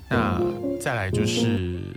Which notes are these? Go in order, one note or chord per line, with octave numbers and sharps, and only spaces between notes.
G#2 F3 A#3
F4
C#4
A#2 F3 G#3
A#3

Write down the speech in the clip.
那。再来就是